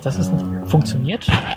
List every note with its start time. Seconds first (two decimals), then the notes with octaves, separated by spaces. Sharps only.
0.11 F#2
0.68 A2